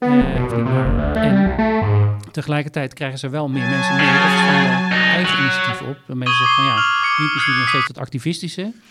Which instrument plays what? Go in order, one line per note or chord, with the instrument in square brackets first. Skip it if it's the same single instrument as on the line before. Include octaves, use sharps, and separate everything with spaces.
[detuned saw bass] B3
D1
B2
A#2
C3
F#1
D2
A3
G3
C2
A3
G#2
[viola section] F#3 G#5 A5
[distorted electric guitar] C#3
C2 D#4
F#3
[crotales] C#6 D#6 G#6 D#7 G7
D6 C7 G7
F6 F7 F#7
D6 C#7
D#6 F6 F#6 G#6 C7 C#7
D6 D#6 B6 D#7